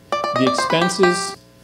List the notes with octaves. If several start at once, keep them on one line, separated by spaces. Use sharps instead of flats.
D5
D5
D#5
D5
C5
B4
G4
G4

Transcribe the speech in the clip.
the expenses,